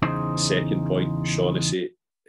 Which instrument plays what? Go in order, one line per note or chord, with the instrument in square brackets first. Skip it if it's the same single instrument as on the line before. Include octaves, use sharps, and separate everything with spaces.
[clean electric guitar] E2 C#3 D#4 C5